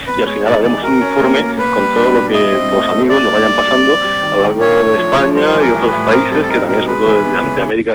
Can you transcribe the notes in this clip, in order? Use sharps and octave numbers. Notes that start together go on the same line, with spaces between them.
B3 B4
G#3 C#5
D#4 D5
E3 D5
F#4 A#4
C#4
A#3
A#3
A#3 B4
G3
D4
B2
E4 D#5
C4
A3
A3
D4 D5
A#3
G3
G3
C4
G3
D#3
D#3
D4 C#5
A3
F3
F3
G3 C5
E3
A#4
A2
B4
A2
C4 A#4
G3 A4
A4
D#4 A#4
B2 A#4
G#3 B4
E3
B3
C#3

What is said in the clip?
y al final haremos un informe con todo lo que los amigos nos vayan pasando a lo largo de España y otros países que también, sobre todo de, de América